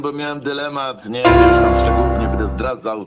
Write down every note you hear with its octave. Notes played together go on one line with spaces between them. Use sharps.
C2 G2 E4 F4